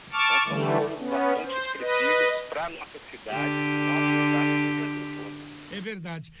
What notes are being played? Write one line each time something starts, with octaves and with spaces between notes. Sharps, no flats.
A5 C#6 D6 F6
D3 E3 G3 A3
B3 C#4
C5
B4 D#5
D3 G4